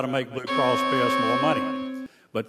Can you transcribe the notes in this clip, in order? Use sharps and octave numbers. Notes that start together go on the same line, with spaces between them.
C4 C#5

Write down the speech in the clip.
to make Blue Cross pay us more money. But,